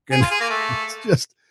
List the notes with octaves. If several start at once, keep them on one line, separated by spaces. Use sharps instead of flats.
G#4
F4
G#4
A#3
A3